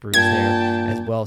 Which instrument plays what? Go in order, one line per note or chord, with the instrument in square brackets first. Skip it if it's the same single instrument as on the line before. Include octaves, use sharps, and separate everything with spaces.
[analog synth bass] G2 [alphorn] A#2 [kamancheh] G5 A5 [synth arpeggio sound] G#6